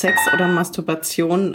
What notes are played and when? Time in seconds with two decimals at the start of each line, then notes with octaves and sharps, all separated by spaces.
0.08 A#6
0.17 A5
0.27 F#6